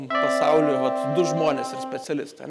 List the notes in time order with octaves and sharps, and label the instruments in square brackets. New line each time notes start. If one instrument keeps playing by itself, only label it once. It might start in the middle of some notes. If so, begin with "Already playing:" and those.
[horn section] C4 [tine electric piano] D5 E5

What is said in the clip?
pasauliu vat, du žmonės ir specialistai.